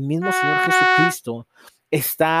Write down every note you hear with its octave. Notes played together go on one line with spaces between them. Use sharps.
F#4
F#4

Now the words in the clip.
mismo Señor Jesucristo está